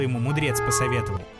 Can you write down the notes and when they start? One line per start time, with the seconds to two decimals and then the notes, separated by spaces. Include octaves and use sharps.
0.15 A#2
0.29 D#2 A5 F6
0.46 G#4
0.70 C#6
0.83 F#2 A5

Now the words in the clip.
ему мудрец посоветовал–